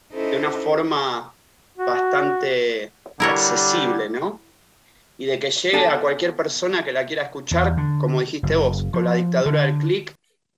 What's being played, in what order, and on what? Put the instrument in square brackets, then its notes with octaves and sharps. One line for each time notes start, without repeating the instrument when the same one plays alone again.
[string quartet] C#4 D#4 E4 A4 C5 D#5
[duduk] F#4
[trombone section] D3 G3 [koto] E4 A#4 C#5
[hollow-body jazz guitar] B3 D4 A4 G#5 A5
[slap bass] E2
D3
F#1
F3
D3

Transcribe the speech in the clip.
de una forma bastante accesible, ¿no? Y de que llegue a cualquier persona que la quiera escuchar, como dijiste vos, con la dictadura del clic,